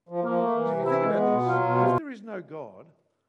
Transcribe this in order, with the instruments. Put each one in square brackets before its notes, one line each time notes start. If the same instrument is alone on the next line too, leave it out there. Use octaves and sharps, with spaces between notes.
[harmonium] F3
[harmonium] F3 [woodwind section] A#3
[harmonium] A3
E3
C3
[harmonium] E3 [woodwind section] E4
[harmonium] G#3
B3
B2
[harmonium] F#3 [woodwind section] F4
[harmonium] B2
C3